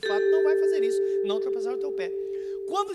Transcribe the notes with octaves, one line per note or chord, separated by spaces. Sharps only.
G4 A4